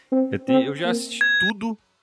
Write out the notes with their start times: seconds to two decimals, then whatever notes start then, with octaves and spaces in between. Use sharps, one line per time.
0.12 C4
0.48 C4
0.84 A#3
1.21 G#6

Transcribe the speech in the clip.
Eu, tenho... eu já assisti tudo